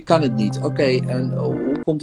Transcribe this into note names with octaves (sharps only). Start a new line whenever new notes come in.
C3 G3 C4
C3 F3 G#3
D#3 B3 D4 F4